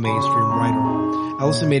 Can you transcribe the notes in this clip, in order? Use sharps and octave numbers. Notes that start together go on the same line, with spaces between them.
C#3 G#5 B5 C#6
A#1 F2 A#5
D#4 G#4 C#6
A#1 C#5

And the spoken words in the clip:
mainstream writer. Ellison made